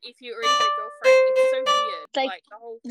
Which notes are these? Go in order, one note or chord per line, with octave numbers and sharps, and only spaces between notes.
D5
C5
C5
D5